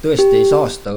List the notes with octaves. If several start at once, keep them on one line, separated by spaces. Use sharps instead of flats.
G4